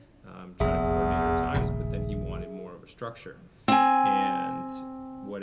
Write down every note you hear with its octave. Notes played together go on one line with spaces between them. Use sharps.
F1 A#1 E2 G#4 E5
D#1 A#1 C#3
C4 G#5